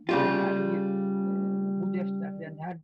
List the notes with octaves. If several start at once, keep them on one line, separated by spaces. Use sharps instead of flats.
C#3 G3 F4